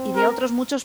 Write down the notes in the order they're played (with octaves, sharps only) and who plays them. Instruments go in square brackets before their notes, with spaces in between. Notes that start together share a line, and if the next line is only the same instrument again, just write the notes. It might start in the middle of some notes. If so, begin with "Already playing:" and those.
Already playing: [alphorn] C4
[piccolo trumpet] A#4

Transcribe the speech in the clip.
y de otros muchos